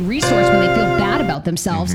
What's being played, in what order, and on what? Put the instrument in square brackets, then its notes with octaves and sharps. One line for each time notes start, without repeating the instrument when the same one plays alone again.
[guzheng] C3 C5 D5 [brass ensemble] F4 [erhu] F5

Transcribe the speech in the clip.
resource when they feel bad about themselves.